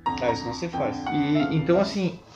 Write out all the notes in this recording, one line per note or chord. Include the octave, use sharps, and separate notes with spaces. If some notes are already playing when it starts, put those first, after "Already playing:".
F2 D3 A#5
A#5
F2 D3 G5
F#5
E5
F2 C#3 E3 F5
E5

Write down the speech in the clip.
Ah, isso não se faz. E então assim,